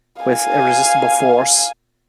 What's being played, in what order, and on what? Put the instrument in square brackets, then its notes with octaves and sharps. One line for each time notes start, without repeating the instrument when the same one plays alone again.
[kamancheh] F5 G#5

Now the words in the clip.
with irresistible force.